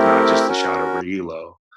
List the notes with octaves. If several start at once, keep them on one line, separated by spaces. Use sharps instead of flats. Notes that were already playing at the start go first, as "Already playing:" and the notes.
Already playing: A3 C4 E4 G4 A#4
C#4 F#4 A#4